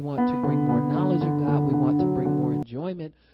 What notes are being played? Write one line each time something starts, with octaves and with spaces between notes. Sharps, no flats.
B3
D3
B3
D3
D3
D3
D3
F#3
D3